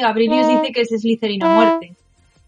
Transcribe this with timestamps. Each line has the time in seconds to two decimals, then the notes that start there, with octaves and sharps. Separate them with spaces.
0.29 D#4
1.42 E4